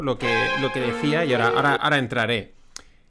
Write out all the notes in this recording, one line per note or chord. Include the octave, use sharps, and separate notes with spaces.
C5 G5 G#5
A#3 A4
F#4 A#4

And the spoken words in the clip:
Lo que, lo que decía y ahora, ahora, ahora entraré.